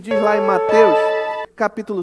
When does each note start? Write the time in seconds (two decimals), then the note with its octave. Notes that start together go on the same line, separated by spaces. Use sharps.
0.11 A4 C#5
0.69 D#5 A5 B5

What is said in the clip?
diz lá em Mateus, capítulo